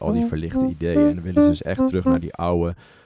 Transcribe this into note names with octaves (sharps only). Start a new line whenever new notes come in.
G#3
A#3
C4
D4
D4
C4
C4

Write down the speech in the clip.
al die verlichte ideeën. En dan willen ze dus echt terug naar die oude